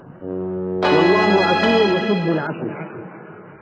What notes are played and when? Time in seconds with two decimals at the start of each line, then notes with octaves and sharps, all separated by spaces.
0.22 F#2
0.83 D3 F#3 D4 E5 G#5
1.63 E4